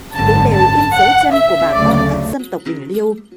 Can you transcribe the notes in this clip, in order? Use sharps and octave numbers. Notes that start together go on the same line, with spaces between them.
G#1 F#2 D3 A5
A5
F#5
E5
D2 C#3 F#3 A3 D5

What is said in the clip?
cũng đều in dấu chân của bà con các dân tộc Bình Liêu